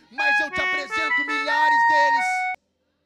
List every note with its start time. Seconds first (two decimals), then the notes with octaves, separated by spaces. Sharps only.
0.18 G#5
0.53 F#4
0.91 A4
1.10 B5
1.28 A4
1.48 A#5
2.18 F#5